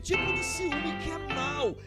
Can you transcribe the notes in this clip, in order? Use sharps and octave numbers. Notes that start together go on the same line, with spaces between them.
E2 C3 F3 A4
G2 F3 G4
F2 D3 F3 A4